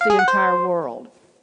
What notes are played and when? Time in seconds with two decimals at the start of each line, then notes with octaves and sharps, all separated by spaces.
0.01 F5
0.10 G#4
0.19 F#5
0.28 C5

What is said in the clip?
the entire world.